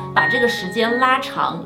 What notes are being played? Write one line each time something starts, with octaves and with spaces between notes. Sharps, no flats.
A#6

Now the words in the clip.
把这个时间拉长？